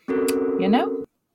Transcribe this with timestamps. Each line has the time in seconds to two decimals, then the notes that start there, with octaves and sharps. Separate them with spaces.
0.08 C4 C#4 F#4 A4 A#4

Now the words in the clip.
You know?